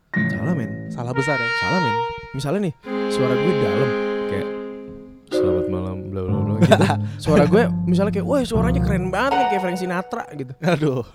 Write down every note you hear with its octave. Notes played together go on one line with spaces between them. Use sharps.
A1 A#6
A#4
G#3 C4
D#4 F#4 C5 D5
G#2 D3
G1 F3
C#2 B2 D#3 F3
B4 F#5 A#5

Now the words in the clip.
Salah men, Salah besar ya. salah men. Misalnya nih, suara gue dalam kayak Selamat malam bla bla bla gitu. suara gue misalnya kayak, wah suaranya keren banget nih kayak Frank Sinatra gitu. Aduh.